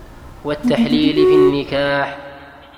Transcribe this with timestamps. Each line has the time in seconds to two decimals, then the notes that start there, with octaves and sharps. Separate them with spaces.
0.64 B3
0.77 A#3
0.90 B3
1.02 C#4
1.15 F#4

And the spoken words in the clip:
والتحليل في النكاح.